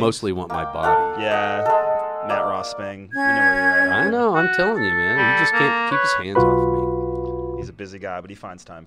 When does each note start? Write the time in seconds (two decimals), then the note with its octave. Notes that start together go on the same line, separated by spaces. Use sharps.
0.50 A#3 G5
0.83 A4 F5 F#5
1.31 D#5 F#5
1.66 G#3 A4
2.29 A#3 D5
3.13 C#4 G#6
4.35 F#4
4.77 A4
5.17 G3
5.53 A#3
5.91 B4 C#5
6.35 B1 F4 F#4 B4 B5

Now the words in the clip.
mostly want my body. Yeah, Matt Ross Spang. We know where you're at. I there. know. I'm telling you, man. He just can't keep his hands off of me. He's a busy guy, but he finds time.